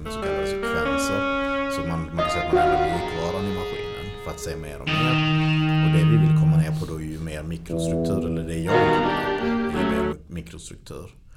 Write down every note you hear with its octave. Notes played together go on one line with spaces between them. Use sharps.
A3
G3
A#3
C#4
F4 D#5
G2 F#4 F5
G#4 A#5
D#3 D#5
E2
D#3 G3 B3 F#4 F5 A#5
D4 G4
A#3 G4
F#3 A3 C#4